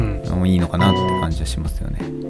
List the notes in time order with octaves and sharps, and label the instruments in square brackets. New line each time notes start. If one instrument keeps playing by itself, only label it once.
[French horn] F#2 [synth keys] B2 [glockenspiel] B5 B6 F#7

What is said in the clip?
いいのかなって感じはしますよね。